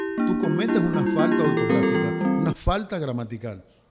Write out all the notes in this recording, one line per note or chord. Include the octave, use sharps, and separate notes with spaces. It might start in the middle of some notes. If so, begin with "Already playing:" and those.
Already playing: E4 G4
A#3 D4
G3 F4
A#3 D4 E4 G4
G3 F4
E4
A#3 D4 F4
E4 G4
E3 E4 G4
F4 A4
G3 C4 G4 A#4
F4 A4
E3 F4 A4
G3 C4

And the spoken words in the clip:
tú cometes una falta ortográfica, una falta gramatical.